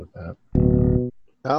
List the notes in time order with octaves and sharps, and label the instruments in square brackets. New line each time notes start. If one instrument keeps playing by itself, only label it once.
[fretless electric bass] D1 [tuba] B2